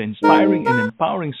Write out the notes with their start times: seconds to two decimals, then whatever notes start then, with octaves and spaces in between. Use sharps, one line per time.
0.23 G#2 A#4
0.66 A#4
0.71 B4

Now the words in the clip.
inspiring and empowering